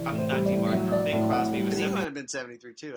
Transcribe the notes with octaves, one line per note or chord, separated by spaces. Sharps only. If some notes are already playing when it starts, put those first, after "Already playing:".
Already playing: C3 E3 D5
A2
C5
G3
D5
A2
F#3 E5
F#3 D5
A2 D5
A2 F#5
G3
G3